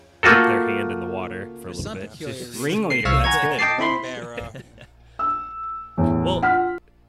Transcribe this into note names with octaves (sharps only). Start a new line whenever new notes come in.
A3 A#3 F4 F#4 A4
C7
C2 F5 C#6 E6 F6
F#5 G#5 A#5 C#6 G#6
D#5 G5 A5 D6 A6 C7
C4 E4 B5 C6
E6
E2 A2
F4 F#5 F6 B6